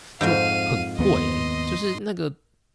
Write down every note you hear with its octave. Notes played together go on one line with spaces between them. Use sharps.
F2 G#2 F5 D#7
D#2 B3 D#5 C6